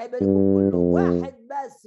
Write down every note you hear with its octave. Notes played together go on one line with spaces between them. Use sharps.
G2
F2